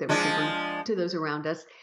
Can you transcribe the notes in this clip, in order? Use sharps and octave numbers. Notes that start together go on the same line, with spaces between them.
F3 G#3 D4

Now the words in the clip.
that we can bring to those around us.